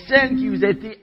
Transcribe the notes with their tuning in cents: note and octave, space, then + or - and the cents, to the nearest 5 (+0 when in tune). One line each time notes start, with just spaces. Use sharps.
C4 -10